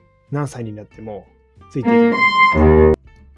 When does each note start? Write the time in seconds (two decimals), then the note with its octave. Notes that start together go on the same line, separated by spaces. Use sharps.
1.85 A#3
2.15 C6
2.56 D#2